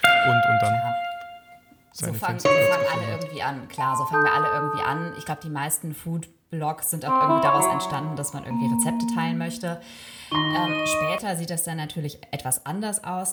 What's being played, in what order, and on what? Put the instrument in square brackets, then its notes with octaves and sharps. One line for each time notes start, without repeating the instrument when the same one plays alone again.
[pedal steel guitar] F5
[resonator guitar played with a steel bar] C#5
[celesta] A5 C6
A4 A5 D#6 G6
[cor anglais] C4
E4
C#5
F#3
[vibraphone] A#3
[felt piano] D#3 C6 [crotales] C#6 A#6 [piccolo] G7
[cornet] D#5 [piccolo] D#7